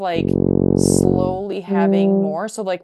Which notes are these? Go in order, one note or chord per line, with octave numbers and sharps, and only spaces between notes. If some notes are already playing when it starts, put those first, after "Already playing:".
F#1
G3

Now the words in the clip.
like slowly having more. So like